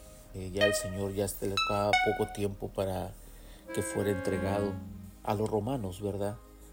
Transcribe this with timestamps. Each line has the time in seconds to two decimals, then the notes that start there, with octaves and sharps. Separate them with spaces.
0.61 D#5
1.57 E6
1.93 F#5
3.68 E4 C5
3.98 C#4
4.33 F#2 F#3 G#3